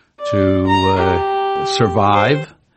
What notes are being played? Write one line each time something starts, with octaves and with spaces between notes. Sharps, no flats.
D5
A#5
G4
C5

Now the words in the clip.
to uh, survive,